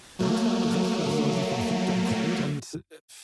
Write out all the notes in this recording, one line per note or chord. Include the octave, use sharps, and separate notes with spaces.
F#3 A3 A#3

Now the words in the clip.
Da muss man damit rechnen, dass mhm. sowas wie von Funk dann kommt und äh,